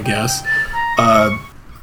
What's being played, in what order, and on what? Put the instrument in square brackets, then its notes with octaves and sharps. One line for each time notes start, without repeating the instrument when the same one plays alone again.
[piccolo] G5
A6
A#5
C#6